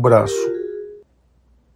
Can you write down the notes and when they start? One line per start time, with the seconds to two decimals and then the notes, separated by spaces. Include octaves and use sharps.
0.16 G4
0.26 A#4
0.35 F4
0.45 F#4
0.55 G#4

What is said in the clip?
braço.